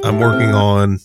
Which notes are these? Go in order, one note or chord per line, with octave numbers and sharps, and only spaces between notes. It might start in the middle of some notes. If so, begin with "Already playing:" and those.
Already playing: G4
A2
F6
C4